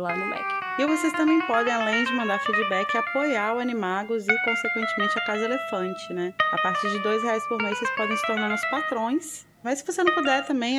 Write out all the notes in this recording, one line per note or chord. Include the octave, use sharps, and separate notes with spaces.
G#4
G4
F#4
F4
F4
F4
F#4
G#4
A4
A4
A#4
C5
C#5
D5
D#5
D5
D5
D5
F5
F#5
F5
F5
E5
D#5
F5
E5
D#5
D#5
D5
D#5
D5
A#4
B4
C5
C#5
D5
E5
F#5
F5
E5
D#5
D#5
F5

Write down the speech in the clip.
lá no Mac. E vocês também podem, além de mandar feedback, apoiar o Animagos e, consequentemente, a Casa Elefante, né? A partir de dois reais por mês, vocês podem se tornar nossos patrões. Mas se você não puder também